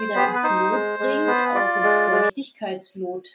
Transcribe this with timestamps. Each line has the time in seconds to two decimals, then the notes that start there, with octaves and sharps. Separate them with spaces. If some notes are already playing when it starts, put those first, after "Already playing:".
Already playing: C5
0.15 B3 G4
0.26 G#4
0.35 B4
0.43 D#4 C5
0.71 G#3
0.99 G#3
1.27 B3
1.55 F4 D5
1.83 G#3
2.11 G#3